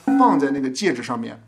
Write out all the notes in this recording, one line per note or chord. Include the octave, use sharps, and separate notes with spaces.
C#4